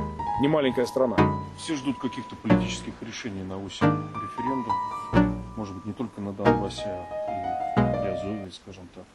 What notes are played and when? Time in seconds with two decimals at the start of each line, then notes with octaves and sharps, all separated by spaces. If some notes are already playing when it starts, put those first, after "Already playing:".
Already playing: D#2 D#3 G#3 B5
0.19 A#5
0.27 G#5
0.34 A#5
1.18 F#2 D3 G#3 D#4 F#4 B5
2.50 A#1 A#2 F#3 D4
3.81 G#2 D#3 A#3 D4 D6
4.15 D6
4.38 A#5
4.47 B5
4.69 B5
4.91 D6
5.13 A#1 A#2 F#3 D4
6.45 B1 B2 A#3 D#4 A#4 G#5
6.77 D#5
7.11 D#5
7.28 F5
7.44 F#5
7.60 F5
7.77 B1 B2 G#3 F5
7.85 D#5
7.94 D5
8.03 D#5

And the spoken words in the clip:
немаленькая страна. Все ждут каких-то политических решений на осень. Референдум, может быть, не только на Донбассе, а и при Азове, скажем так.